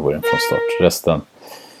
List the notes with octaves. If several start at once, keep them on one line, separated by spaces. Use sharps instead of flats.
A#4